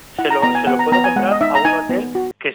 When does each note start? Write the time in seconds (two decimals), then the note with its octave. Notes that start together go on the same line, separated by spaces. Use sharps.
0.19 E4 F#5
0.30 A#5
0.43 B3 A#5
0.55 G#5
0.67 B3 F#5
0.79 A#5
0.92 B3 A#5
1.04 G#5
1.16 G#3 F#5
1.31 D#5
1.41 D#4 E5
1.55 A#5
1.65 D#4 G#5
1.89 B3
2.15 F#4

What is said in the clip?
se lo, se lo puedo comprar a un hotel que